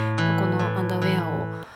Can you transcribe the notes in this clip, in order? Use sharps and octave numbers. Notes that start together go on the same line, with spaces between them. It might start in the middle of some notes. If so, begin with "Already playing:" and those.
Already playing: A2
E3
A2
E3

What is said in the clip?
まあ、このアンダーウェアを